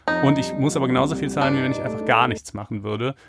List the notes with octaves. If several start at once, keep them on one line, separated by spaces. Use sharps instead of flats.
F2 D#4
D4
G3
G3
A#1
G3
C2
G3
G3
G2 D4
D#4
D#4
A3
D#4
A3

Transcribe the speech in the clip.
und ich muss aber genauso viel zahlen, wie wenn ich einfach gar nichts machen würde.